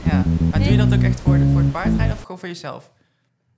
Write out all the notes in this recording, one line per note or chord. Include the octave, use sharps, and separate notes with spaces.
E2
F#2
E2
E2
G1 G2
B1 B2
C#2 C#3
A1 A2
G1